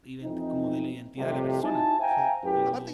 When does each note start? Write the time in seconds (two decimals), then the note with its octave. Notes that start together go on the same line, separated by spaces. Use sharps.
0.23 F2 E3 C4 D#4
1.17 C2 F2 A2 C3
1.63 D#4 E4 F#4 G#5 A5
2.00 C5 E5 F5 G5 G#5 A#5
2.43 F#2 A2 E4 G4 B4 G5